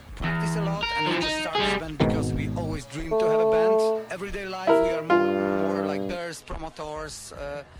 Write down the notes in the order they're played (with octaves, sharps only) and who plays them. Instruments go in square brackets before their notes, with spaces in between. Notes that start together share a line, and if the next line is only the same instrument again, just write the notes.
[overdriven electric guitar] E2
A#4
E3 F3
D#4
G3 G#4
[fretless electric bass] G#1 G#2 B2 D#3
[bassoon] A3
[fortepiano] E4 A#4
[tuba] G2 [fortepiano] F4